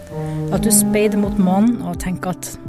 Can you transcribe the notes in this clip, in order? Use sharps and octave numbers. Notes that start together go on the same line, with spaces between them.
D#3
G#3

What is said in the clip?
At du speider mot månen og tenker at